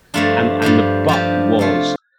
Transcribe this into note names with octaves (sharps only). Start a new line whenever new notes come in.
G2 F3 A3 D4 F4
G2 F3 D4 G4
G2 F3 D4 G4
C3 A3 F4